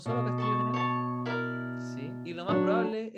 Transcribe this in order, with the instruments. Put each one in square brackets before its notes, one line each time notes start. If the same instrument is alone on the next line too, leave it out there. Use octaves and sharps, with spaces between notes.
[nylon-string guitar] B2
[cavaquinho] A4 A5 C#6
C#5 A5
E4 A#4 D5
[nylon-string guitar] F#3 D4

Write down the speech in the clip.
solo castillos en el aire. ¿Sí? Y lo más probable